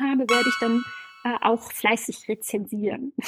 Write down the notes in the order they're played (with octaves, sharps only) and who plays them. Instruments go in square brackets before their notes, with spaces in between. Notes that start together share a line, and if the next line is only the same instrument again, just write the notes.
[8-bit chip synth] C#6 E6 F#6